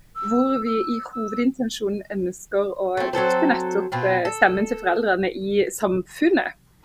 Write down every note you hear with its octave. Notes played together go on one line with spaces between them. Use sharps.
E6
E6
E6
A3 C4
F#3 C4 A4 C5
B2 C4 F4
A4